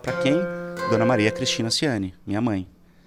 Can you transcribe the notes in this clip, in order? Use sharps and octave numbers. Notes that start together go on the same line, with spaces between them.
F3
B4 C5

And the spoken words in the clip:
para quem? Dona Maria Cristina Ciani, minha mãe.